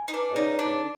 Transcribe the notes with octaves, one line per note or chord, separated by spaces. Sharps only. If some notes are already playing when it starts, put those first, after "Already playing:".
Already playing: G#5
D#4
D4 B4
D#4 D5
D4 D#4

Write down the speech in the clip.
Hamstring.